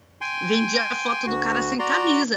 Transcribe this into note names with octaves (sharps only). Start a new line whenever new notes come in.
G5 G#5 C6
D2 F#4
F#4 D5 A#5 C6